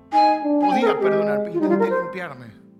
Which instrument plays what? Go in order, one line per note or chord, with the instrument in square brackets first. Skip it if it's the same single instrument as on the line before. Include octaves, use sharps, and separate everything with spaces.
[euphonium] D#4 [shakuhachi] G#5
[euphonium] D4
[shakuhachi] G#5
[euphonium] C4 [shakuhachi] G5
[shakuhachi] A#4
G#4
[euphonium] G#3 [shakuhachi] G4
[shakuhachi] F4
[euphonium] G3 [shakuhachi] D#4
[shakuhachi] F4
A#4
C5